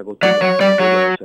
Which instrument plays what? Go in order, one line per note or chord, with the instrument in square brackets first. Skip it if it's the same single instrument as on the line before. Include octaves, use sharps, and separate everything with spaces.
[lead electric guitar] F#3 [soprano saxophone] D5
[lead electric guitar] F#3 [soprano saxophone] C#5
[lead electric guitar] G3 [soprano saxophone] D5
[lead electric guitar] F#3 [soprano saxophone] C#5